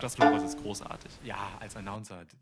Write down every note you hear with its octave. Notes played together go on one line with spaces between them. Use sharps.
D3 D4 F5